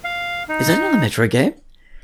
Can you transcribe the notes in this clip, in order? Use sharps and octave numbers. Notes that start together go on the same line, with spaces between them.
F5
D#4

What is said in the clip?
is that another Metroid game?